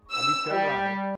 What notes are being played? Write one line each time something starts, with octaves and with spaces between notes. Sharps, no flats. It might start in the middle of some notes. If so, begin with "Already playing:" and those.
E6
G3